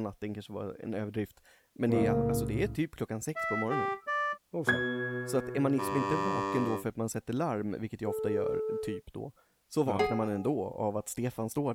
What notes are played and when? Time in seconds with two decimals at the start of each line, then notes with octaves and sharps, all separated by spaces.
1.90 C2 A2 C#3 A#3
3.36 E5
3.69 G4
4.07 D5
4.67 B2 G#6
5.78 G2
8.04 A4
9.99 G#4 F#5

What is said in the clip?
natten kanske var en överdrift, men det är, alltså det är typ klockan sex på morgonen. Åh fan. Så att är man liksom inte vaken då för att man sätter larm, vilket jag ofta gör, typ då, så vaknar man ändå av att Stefan står